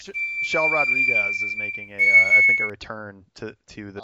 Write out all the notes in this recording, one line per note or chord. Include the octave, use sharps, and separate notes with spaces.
D7
C#7